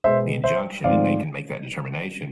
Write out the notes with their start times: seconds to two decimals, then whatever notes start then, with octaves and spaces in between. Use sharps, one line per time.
0.04 B2 G#3 B3 C5 E5
0.44 C5 E5
0.84 G#2 F3 A3 C4 D5 F5